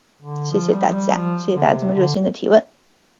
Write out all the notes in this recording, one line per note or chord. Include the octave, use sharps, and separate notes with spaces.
D3
F3
G3
F3
G3
F3
D3
C3
D3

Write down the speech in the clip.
谢谢大家，谢谢大家这么热心的提问。